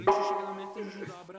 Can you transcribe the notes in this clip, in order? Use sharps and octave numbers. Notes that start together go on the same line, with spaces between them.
G4 D#5 G#5 B5 C6